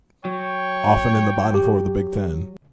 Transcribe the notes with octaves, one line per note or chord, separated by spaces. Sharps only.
F#3 C#5 G5
G4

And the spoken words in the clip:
often in the bottom four of the Big Ten